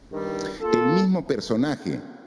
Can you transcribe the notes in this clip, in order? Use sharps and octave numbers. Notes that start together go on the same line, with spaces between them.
G2 D#3 G3
A#3 F4 A4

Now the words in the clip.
El mismo personaje